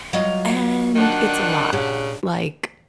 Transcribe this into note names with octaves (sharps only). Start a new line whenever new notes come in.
F#3 F4 D#5
D#3 D4 F#5 F#6
A#2 C#3 G4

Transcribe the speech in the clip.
And it's a lot, like